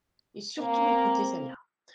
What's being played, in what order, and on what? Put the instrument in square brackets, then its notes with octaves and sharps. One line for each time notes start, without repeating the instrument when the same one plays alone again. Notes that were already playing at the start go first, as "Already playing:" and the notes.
[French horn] A#3 [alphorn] C4